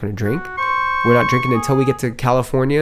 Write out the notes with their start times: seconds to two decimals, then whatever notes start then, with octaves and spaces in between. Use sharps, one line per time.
0.24 F#4
0.58 C5 C#6
1.55 G#4